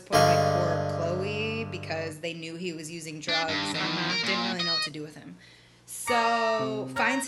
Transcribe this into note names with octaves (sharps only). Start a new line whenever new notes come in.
G2 D3 G#3 F5 C#6
D4
G2
E2
A#4
A#2
D#5
D5 A#5 D6 D#6 C#7
C3
C#5 A#5 F6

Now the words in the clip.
point like poor Khloe because they knew he was using drugs and Uh-huh. didn't really know what to do with him. So finds